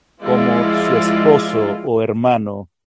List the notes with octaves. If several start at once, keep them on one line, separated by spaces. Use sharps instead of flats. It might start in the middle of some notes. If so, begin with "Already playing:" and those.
F3 G3 G#3 E4 F4 D5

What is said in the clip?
como su esposo o hermano